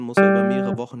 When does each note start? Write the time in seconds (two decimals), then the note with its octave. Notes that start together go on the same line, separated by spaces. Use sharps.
0.17 G3